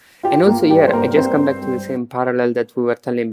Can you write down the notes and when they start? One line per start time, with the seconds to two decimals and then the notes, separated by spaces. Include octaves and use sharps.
0.23 F4 G4
0.43 G4
0.47 A#3 A#4
0.70 G2 G4
0.88 C5
0.93 A#3 A#4
1.16 G2 C4 C5
1.62 G3